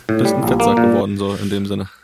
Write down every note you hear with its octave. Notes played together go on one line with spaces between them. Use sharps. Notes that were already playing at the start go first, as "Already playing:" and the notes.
A2
G3
A#1
A#3
A#2